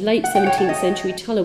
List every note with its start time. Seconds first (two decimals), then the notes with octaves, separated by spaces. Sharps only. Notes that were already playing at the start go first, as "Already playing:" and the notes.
0.24 F#5
0.35 G5
0.46 C#5
0.58 A5
0.69 D#5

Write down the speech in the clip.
late 17th century Tuller